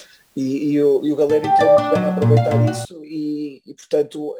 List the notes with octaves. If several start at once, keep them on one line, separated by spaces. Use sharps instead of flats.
A4
G4
D5
D4
F#3
A#2
F5
A#2
F#4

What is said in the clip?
E, e, o, e o Galera entrou muito bem a aproveitar isso e, e portanto